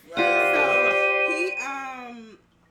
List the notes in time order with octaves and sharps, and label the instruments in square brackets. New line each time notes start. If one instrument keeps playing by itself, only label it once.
[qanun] F4 F#5 [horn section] G4 C5 [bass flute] D5 [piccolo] D#7